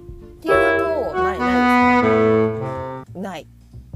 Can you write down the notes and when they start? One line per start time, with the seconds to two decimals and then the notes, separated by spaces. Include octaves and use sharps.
0.49 E4 G4 A#4 C#5
1.13 F#4
1.40 B3
2.02 A2
2.58 C3